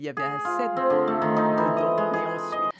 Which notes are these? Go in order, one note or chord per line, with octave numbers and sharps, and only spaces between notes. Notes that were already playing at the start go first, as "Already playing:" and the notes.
G#4
F4
C4
D3
A3
D#3
D#4
E3
D#5
G#3
G#4
D#5